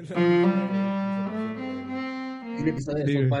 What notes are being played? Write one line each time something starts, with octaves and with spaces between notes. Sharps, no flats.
F3
G3
G3
A3
C4
C4
A#3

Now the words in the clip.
la misma información a la verga. Hay un episodio de sí.